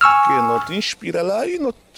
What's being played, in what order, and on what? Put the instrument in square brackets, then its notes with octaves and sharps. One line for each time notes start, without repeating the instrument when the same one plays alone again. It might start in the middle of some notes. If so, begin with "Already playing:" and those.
[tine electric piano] G#5 C#6 E6 F6